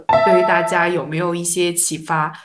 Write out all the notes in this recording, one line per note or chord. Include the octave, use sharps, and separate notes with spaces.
E5 A5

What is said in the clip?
对于大家有没有一些启发。